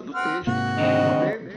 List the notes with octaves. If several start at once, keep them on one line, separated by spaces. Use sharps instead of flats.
C4 F#5 F6
G#2 C3 A#3 F#4
D3 D#3 C4 D#5